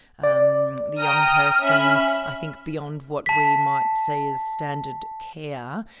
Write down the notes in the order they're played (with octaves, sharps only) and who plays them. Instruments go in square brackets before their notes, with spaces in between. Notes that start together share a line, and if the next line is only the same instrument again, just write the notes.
[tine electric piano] D5
[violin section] G5 A#5 D#6 [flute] F6
[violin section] C#4 E5 B5
[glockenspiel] A5 B6